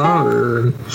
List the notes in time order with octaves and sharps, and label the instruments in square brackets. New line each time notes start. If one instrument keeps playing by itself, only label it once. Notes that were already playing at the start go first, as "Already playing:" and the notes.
[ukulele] G#4